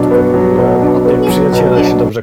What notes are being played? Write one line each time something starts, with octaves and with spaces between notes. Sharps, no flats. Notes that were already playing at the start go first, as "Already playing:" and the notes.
Already playing: B2 F#3 D4
B3
F#3
B2
D4
B3
F#3
B2
D4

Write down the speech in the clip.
tylko w ogóle, no, Ogólnie jak przyjaciele się dobrze